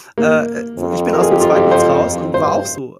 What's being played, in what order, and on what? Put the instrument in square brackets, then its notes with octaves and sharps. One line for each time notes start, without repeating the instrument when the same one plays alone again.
[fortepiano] A#3
[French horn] F2
[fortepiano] A#4
G#4
G4
F4
G4
C5
[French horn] F2
[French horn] G2 [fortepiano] C5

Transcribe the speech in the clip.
äh, ich bin aus dem zweiten jetzt raus und war auch so.